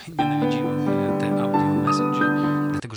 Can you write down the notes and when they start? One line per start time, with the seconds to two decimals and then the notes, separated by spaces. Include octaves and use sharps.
0.19 D3 G5
0.42 B3
0.64 D3
0.86 G3
1.09 D3
1.31 G3
1.54 D3 A5
1.76 D3
1.87 D#6
1.99 B3
2.21 D3 G6
2.43 D3